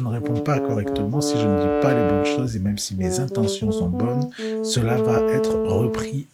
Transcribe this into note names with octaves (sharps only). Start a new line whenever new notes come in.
D3
C#3
C#3
D3
F#3
G3
A3
B3
A3
A3